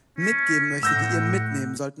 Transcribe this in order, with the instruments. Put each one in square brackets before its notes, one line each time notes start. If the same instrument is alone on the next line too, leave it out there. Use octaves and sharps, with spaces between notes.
[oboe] C#4
[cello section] A2 [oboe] F#5 [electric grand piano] E6 G6 A#6